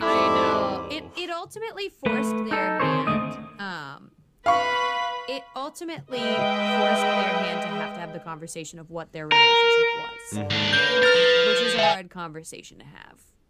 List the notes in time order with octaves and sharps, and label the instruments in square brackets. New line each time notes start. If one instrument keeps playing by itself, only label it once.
[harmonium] G#2 G3 C4 [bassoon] A3 [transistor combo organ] E4 [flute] D6
[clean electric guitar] A3 B4
D#4 A4
D#3 C4 G#4 A#4 C5 C#5
D#2 B2 D3 A3 D#5
[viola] B4 B5 [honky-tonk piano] F5 C#6
[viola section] G#3 B4 D#5 E5 G5
[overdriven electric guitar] A#4
[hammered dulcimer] D3
[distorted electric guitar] D#2 D4
[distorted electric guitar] A#3 [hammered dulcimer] C#4 B4 [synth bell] G6 G7
[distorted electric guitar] A#4 [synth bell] F6 A6
[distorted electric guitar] F3
[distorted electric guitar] A4 F#5 [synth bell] E5 G#5